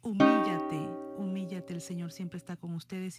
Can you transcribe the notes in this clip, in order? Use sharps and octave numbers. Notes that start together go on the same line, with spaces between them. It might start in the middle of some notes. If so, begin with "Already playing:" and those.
C#4 D#4 G4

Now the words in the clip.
humíllate, humíllate, el Señor siempre está con ustedes